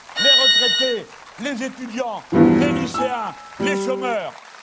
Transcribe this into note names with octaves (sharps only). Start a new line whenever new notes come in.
F#6 A#6
E2 G2 B2 E3 F3
G#5 E6
G3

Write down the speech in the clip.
les retraités, les étudiants, les lycéens, les chômeurs.